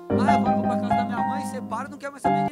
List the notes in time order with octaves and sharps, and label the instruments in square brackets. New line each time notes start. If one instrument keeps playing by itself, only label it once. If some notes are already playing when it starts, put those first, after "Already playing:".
[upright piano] G#2 G3 C4 A#4 D5
F5 G#5
D#5 G5
D#5 G5
F5 G#5
G5 A#5
D3 G3 D4 F5 G#5